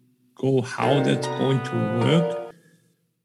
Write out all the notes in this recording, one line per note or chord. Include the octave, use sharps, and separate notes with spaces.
C3 D#3 A#3 F#4 A4 D5
B3 A#5
F3
F4 A#4 D5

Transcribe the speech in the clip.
go, how that's going to work.